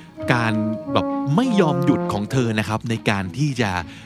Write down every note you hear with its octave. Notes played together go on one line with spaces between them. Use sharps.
D#4
C#4
F3
A2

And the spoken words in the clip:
การแบบไม่ยอมหยุดของเธอนะครับ ในการที่จะ